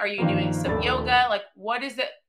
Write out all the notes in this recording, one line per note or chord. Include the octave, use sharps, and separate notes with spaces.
G2 D#3 F3 G3 A#3
D#1 A#1 A3 D5 B5 A6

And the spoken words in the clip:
Are you doing some yoga? Like, what is it